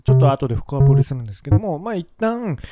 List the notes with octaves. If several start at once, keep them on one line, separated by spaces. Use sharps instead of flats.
C3
C#3
G#2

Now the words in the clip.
ちょっと後で深掘りするんですけども、まあ一旦、